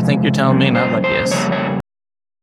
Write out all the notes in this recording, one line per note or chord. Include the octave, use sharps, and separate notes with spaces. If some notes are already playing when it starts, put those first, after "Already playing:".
Already playing: C3 F3 G#3
F2 C#3 G3 A#3
C5
C5
F2 C#3 G3 A#3 C#5
C#5